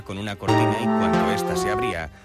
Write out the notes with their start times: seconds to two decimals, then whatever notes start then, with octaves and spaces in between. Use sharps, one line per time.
0.48 A2 D#4 G4 A#5
0.82 A3 G4
1.13 F3
1.51 F#4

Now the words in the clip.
con una cortina y cuando ésta se abría,